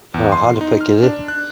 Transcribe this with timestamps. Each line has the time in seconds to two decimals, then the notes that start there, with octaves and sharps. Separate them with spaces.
0.14 E2
0.32 C6
0.61 D#4
0.81 F6
1.03 D4
1.28 F#6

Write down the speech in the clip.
a Rádio Pai Querer.